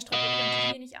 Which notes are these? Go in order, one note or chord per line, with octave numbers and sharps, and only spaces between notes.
F#4 D#5